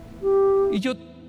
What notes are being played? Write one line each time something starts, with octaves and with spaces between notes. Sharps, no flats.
G4